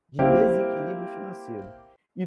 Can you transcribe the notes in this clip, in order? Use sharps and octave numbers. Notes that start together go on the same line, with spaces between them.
G3 A#3 C4 E4 G4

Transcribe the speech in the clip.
de desequilíbrio financeiro. E